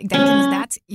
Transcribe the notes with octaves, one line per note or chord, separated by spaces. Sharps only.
C#4